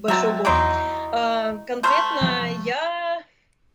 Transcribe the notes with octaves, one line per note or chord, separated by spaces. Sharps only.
B2 F#3 C4 E5 A#5 A6
E2 E3 F#3 D#4 C6 D7
A3 C5 A#5 F6 G6
C3 F3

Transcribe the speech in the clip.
большой год. Э, конкретно я